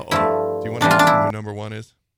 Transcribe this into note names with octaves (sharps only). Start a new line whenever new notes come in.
G2 F3 A3 E4
E2 E3 G3 D4
F4
D4
E4